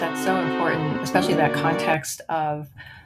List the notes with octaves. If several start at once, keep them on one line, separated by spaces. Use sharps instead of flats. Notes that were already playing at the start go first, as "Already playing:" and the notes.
Already playing: D3 C4 D#4 F#4 A4 C5
D#3 A#3 F#4 A#4 D5
F#3
D#3
D3
D#3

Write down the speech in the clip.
That's so important, especially that context of